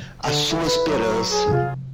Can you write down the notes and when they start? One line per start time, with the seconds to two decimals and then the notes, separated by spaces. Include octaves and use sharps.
0.24 D3
0.51 E4
0.67 B4
0.88 F#3
1.30 G#4
1.52 F4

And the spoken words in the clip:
a sua esperança.